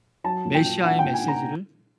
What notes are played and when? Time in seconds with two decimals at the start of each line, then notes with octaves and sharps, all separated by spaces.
0.24 F#3 A5
0.45 A#2
0.55 G5
0.64 A#2
0.84 D4 F#5
0.99 G5
1.04 A#2
1.14 G#5
1.24 A#2 A#5